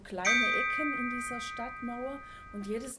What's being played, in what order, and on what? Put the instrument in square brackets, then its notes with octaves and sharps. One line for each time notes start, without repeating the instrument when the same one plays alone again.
[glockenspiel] D#6 G6 B6 C#7 D7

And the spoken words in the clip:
kleine Ecken in dieser Stadtmauer und jedes